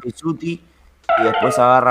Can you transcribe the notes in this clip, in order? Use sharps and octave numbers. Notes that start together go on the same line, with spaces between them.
E5
F5
A4
F5
D#5